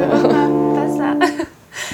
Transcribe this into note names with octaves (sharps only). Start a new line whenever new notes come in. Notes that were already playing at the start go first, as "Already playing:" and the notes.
Already playing: D2 D3
F4
D4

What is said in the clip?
Je veux pas, pas ça.